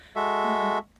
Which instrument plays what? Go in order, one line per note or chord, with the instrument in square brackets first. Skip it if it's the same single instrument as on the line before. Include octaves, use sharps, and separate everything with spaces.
[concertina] G#3 F#4 A4 E5